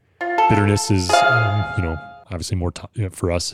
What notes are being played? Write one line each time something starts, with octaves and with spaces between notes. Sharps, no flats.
F4
A4
G#4 F5